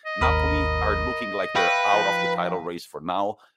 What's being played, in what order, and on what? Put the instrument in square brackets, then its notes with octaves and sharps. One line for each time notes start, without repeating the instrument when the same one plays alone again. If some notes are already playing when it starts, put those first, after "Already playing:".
[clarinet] D#5
[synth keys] G#1 D#2 [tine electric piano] A#4 B5 D#6
[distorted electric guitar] B4 [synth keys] E5 C#6 F#6 [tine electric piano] F5 G5 A#6
[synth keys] F3 D#4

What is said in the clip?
Napoli are looking like they're out of the title race for now,